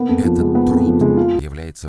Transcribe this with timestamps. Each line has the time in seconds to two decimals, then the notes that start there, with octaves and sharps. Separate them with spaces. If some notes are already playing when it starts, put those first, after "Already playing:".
Already playing: A#3 B3
0.09 F2
0.24 F3
0.40 G#3
0.55 B3
0.71 F2
0.86 F3
1.01 G#3
1.17 F4